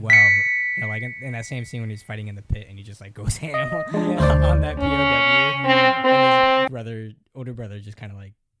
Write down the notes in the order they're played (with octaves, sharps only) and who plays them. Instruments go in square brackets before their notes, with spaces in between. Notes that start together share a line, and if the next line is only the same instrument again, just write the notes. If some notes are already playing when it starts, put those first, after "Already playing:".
[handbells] B6 C#7
[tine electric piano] D#5
G#3 D4
[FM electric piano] D2 [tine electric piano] C5 D5
[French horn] C#4
C4
C4